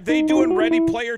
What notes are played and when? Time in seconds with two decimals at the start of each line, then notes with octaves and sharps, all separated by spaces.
0.09 D#4
0.30 D#4
0.36 F#4
0.40 E4
0.51 F#4
0.61 E4
0.71 E4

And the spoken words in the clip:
they doing Ready Player